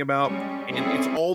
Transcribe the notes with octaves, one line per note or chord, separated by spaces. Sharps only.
G3 G#3 C#4
G3 C4 C#4 E4 G#4 A4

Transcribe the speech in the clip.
about and it's all